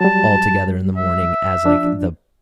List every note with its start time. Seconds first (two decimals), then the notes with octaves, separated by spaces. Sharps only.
0.01 F#3 G3 A5
0.97 E5
1.65 F3 D4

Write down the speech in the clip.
all together in the morning as like the